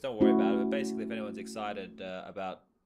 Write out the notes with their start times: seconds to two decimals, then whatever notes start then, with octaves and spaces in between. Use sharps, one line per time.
0.21 A3 C#4 E4 F#4